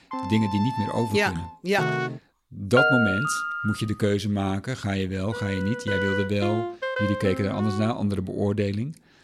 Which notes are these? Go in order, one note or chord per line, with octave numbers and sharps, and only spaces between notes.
C4 A5 C6
C3 D#3 A3 F#4
A#4 D#5 F#5 F6
D#6
B4
B4
F4
C5
C5
C4
F#4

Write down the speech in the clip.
Dingen die niet meer over ja, kunnen. Ja. Dat moment moet je de keuze maken. Ga je wel, ga je niet? Jij wilde wel. Jullie keken er anders naar, andere beoordeling.